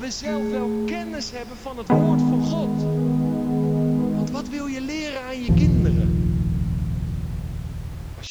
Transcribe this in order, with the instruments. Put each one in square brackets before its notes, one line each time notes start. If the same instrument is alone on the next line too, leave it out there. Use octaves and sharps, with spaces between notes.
[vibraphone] A3 G#4
[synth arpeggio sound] D#3 G#3 B3
[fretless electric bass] F1 A#1 D#2 F3